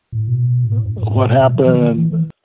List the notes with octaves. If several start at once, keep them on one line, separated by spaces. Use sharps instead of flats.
A2
B2
G#2
A2
F#2
A2
G#2
A2
B2
B2
F#3
E3
D3
E3
E3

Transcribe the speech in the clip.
what happened.